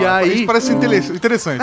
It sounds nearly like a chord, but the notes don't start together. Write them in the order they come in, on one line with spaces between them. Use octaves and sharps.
C4 D4 C#3